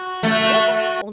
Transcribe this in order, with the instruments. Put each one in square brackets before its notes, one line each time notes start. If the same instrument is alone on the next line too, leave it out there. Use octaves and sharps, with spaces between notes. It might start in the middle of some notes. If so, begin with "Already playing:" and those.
Already playing: [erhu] F#4
[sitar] A3